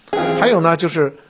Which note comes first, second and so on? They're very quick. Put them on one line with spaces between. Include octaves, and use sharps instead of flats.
G#4 E3 F4 C4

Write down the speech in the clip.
还有呢就是。